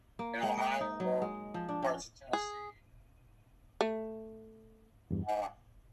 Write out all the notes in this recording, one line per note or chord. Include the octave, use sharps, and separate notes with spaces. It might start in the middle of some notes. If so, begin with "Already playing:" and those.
A#3
G#3
D#5
D#4
F#3
G#3
F3
D4
C#4
G#4
A3
E2 G2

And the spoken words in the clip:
in Ohio, parts of Tennessee. Uh,